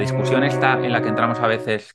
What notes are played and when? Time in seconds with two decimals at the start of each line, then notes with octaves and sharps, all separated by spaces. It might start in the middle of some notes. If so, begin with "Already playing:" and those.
Already playing: C3
0.09 D#4 F#4 C#5
0.86 D#4 F#4 C#5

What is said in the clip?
discusión está en la que entramos a veces,